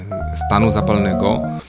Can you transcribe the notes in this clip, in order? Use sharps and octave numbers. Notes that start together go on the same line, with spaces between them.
E5
D#2 F5
F#5
D3
C5
F#3 C#5
D#5
A#3 E5
D#3 F5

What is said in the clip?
stanu zapalnego